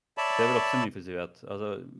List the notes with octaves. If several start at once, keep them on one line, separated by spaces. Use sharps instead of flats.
C#5 D5 E5 A5 B5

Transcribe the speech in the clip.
det är väl också min filosofi att alltså,